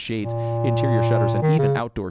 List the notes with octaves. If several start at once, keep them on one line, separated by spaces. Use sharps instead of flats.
A#2
D#3
C#3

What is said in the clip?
shades, interior shutters, and even outdoor